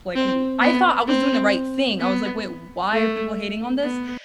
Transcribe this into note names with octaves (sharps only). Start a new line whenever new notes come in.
C4
B3
C4
B3
A3
B3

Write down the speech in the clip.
Like I thought I was doing the right thing. I was like, wait, why are people hating on this?